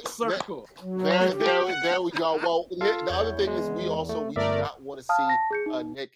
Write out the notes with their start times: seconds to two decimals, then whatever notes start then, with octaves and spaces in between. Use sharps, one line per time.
0.81 F#3
1.32 G4
1.62 F#5
2.81 F4 A4 F5
3.10 E2 C#5 G6
3.47 G#3
4.09 A3
4.36 G1 A3 A#4 D5 E5
5.09 F5 A5 D#6 F6
5.28 A5 A#6
5.51 G#4 G6 C#7
5.66 D#4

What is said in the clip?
circle. there, there, we- there we go. Well, the other thing is, we also we do not want to see uh, Nick